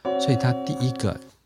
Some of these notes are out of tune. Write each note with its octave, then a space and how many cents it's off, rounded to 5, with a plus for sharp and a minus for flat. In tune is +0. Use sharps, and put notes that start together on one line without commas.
C4 +35 F#4 +0 C#5 +35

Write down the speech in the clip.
所以他第一个